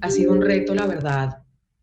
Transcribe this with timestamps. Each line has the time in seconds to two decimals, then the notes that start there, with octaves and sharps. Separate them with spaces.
0.06 G4
0.13 D4
0.21 C5
0.28 G#4